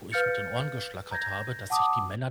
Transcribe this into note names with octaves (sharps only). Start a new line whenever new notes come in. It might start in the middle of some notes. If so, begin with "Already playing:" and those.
B4 F5 F6 G6 A6 C#7
A#5 G6 G#6 A#6
F#5 A5 D6 D#6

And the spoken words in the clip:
wo ich mit den Ohren geschlackert habe, dass sich die Männer